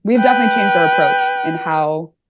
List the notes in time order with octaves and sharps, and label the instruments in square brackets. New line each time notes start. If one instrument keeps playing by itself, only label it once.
[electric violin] B4 G5